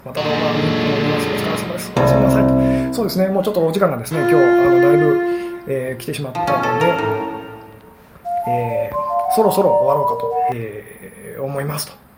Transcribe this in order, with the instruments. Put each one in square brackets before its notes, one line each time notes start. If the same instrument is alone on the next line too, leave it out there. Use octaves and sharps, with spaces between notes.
[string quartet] A#2 D3 [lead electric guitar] F#3 G#3
[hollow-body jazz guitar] C2
[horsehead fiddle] F4
[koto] F3
C#4
A4
A#4
A2
[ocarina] F5
A5
D5
C6
F5
F#5
A#5
D5
B5
A#4
F#5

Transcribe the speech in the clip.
また動画見もう見ます。お疲れ様です。おやすみなさいと。そうですね、もうちょっとお時間がですね、今日、あのだいぶ、えー、来てしまったので、えー、そろそろ終わろうかと、えー、思いますと。